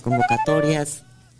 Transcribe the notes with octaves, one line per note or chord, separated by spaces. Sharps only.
F5
F#5
G#5
A5
D5